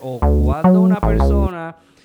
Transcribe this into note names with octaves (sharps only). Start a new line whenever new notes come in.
D2
F#3
A1
C#2